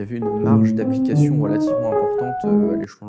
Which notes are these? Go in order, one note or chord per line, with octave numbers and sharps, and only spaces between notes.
G#4
A2
C4
D3
D#4
C#5
G#4
F#5
G#3
E4